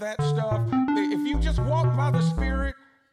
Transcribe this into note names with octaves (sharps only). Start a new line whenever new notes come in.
D3
A#2
C4
D4
A1
B2
B2
E3
B1